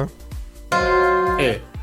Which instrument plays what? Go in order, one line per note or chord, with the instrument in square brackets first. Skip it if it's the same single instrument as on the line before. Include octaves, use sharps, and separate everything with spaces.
[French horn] F#3 [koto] F4 [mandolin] C5 D#5